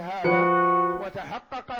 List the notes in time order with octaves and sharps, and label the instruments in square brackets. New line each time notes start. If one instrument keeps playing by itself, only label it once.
[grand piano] F3 B4 C#7 [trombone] F#4